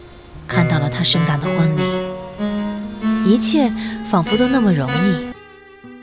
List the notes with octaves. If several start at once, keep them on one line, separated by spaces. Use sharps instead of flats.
B2
D3
F#3
F#3
G#3
A3
B3
B3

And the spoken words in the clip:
看到了他盛大的婚礼，一切仿佛都那么容易。